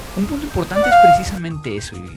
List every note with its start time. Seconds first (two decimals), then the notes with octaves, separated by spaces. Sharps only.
0.75 D5
0.83 F#5
0.91 F5